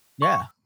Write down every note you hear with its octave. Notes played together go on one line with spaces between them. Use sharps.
C#6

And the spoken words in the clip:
Yeah,